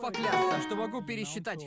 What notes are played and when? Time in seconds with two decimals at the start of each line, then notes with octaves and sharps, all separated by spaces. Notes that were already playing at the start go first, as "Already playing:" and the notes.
0.14 A#4
0.23 B4
0.32 F#4
0.41 C#5
0.51 D#4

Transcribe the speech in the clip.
поклясться, что могу пересчитать